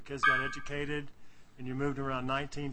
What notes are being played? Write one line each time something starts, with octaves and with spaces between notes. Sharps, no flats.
D6 D#6 G6 G#6 C#7